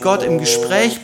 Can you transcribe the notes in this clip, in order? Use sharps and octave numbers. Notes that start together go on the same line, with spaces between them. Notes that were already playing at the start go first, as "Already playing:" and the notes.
Already playing: B2
C#5
B4
A#4
C#5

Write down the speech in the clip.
Gott im Gespräch